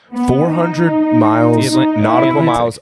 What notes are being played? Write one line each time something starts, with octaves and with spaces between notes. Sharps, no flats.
B3
D#4
D#4
E4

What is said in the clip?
Four hundred miles Atlan- uh, the nautical Atlantic. miles